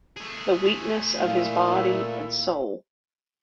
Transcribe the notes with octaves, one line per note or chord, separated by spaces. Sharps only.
A3 G#4
A#2 E4 F5